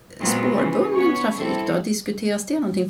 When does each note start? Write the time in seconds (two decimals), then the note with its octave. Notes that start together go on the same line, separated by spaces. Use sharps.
0.20 A#2 F#3 G#3 B3 C4 F4
0.54 C#3 E3
0.94 B3 C#4 C#5
1.39 G3 C4 E4 A4